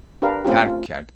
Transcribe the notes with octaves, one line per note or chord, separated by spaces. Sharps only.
D4 G4 A#4 B4 F5
A3 C4 C#4 F4 G4
F4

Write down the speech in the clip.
ترک کرد